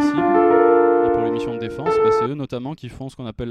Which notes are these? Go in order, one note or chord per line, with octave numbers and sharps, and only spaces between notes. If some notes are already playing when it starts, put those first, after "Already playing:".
Already playing: D4
F4
A4
A#4
A4